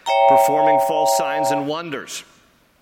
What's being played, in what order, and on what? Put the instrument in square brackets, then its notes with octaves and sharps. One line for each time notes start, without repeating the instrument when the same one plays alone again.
[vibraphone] C#5 E5 G5 A#5